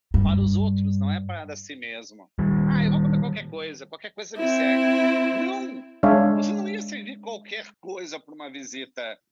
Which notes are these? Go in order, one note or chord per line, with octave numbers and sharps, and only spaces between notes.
G2
D#3 G3
C4 E4
G#3 D4 C#5 E5 F5